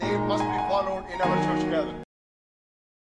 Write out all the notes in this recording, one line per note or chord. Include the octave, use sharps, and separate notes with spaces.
A#2 G#3 D#4 A#5
A#5
G#5
F#5
G#5
A#5
D#3 F#3 A#3 G#5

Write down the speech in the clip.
they must be followed in our church gathering.